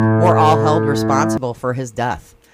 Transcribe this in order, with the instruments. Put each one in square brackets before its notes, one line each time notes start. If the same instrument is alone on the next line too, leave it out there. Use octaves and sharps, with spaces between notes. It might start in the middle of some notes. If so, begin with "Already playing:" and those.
Already playing: [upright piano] A2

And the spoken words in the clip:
were all held responsible for his death